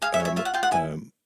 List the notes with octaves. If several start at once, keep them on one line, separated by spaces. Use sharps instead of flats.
G#4 F5
E5
C#5
E5
F4 E5
F#5
F4 G5
F#5
E4 G#5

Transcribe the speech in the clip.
Ehm, ehm,